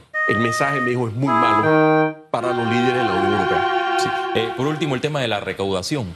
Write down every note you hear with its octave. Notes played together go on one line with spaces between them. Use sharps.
D#5
E4 G#4
D#3 G5
F4 F#4 G5